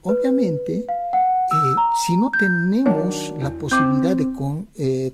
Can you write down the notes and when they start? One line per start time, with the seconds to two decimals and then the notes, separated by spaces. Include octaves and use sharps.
0.09 B4
0.89 F5
1.13 F#5
1.51 E6
1.77 A#5
2.33 G6
2.86 D#3 F#3 D4 C#5
3.42 E2
3.71 C4 D6 G6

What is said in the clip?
obviamente, eh, si no tenemos la posibilidad de eh,